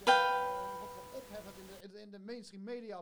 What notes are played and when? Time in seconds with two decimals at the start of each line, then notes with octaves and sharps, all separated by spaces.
0.07 B4 F5 G5